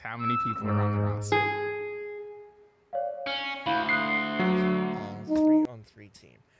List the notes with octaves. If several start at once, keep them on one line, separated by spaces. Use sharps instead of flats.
E6
G#2
G#4
C#5 D5 F5
C#4 F6
D2 E4 F5 B5
C6 D#6 F#6 C7
F#3
D#4